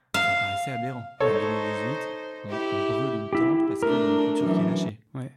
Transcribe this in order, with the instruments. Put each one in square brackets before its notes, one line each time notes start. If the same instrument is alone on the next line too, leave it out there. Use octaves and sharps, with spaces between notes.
[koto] F5
[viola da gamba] D#4 C5 [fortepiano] A4 C#5
[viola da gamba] E4 G4
[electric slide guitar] E4 G4
[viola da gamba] A3 D4 [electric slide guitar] A#4
[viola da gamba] F#2 E3